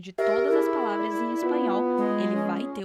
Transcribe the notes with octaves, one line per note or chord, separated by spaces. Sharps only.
G4 A#4 E5
E4 G#4 A#4
D5
B3 F4
G#3
C#4